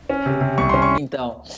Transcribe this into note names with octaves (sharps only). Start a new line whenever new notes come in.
C#4
C3
C3
C2 C#6
C#4 C6
C#6